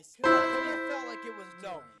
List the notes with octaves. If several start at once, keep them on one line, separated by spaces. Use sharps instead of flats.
E4 C5